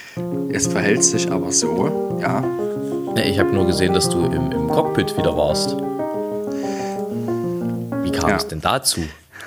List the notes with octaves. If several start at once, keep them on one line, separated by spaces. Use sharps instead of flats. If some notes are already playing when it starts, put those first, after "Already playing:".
F3
C#3
C#3
F3
C#3
F4
F3
C#3
F4
A#3
G3
G4
F3
C3
F4
G#3
C#3
F4
G3
C#3
F4
G3
D#3
G4
F3
C3
C3
A#3
D#3
G4
G#3
D#3
D#3
G3
C#3
G4
D#4
G#3
G#3
C#4
G3
G3
G#3
A#2
F4
F3
A#2
A#2
C#4
G#3
G#3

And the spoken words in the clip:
Es verhält sich aber so, ja. ja ich habe nur gesehen, dass du im, im Cockpit wieder warst. Wie kam ja. es denn dazu?